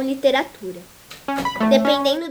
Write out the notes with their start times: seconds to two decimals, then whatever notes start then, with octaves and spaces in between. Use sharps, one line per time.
1.28 C#4
1.45 B5
1.60 A3
1.85 C#4